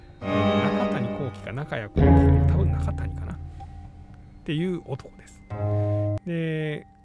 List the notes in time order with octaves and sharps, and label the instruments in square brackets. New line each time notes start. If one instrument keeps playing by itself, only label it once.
[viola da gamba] G2 G#3 D#5
[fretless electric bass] F1 E2 G#2 C#3
[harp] G#2